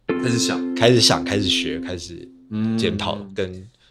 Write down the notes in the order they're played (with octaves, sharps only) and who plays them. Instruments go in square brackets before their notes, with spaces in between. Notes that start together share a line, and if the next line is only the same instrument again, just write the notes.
[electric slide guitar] C4 F4 A4